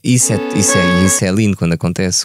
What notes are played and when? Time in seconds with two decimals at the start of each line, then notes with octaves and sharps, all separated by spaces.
0.20 B3 C#4 A4
0.69 C#5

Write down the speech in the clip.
Isso é, isso, é, isso é lindo quando acontece.